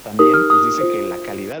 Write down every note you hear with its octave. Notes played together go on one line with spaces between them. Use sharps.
D#4 G4 A#4 D#6
F6
D#6
F4 C5